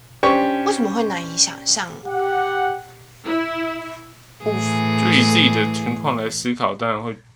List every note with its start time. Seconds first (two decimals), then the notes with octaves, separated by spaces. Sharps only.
0.23 C#4 D4 G4 C5 G5 C#6
2.06 G4 F#5
3.25 E4
4.44 A2 E3 G#4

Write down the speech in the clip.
为什么会难以想象？无就以自己的情况来思考，当然会